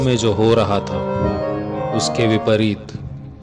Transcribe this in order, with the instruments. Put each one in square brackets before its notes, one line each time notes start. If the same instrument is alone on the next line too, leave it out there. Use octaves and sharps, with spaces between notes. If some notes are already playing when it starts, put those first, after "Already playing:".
Already playing: [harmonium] A#4
G3
D#2
G3
G3 C5
C5
G#2
D#5
G#2 C#5
D#3
C5
A#3 D#5
A#3 C#5